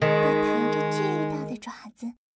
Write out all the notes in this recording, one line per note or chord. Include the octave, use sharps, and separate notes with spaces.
D#3 G#3